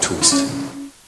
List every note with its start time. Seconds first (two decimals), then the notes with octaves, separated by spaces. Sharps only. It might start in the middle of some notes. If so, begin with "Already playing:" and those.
0.21 E4
0.32 C#4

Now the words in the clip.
tust.